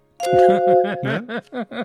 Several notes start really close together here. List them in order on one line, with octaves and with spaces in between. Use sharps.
F5 C5 F#4